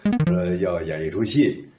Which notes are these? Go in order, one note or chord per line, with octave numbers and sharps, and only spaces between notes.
G#3
B3
D#3
F3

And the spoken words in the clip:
说要演一出戏，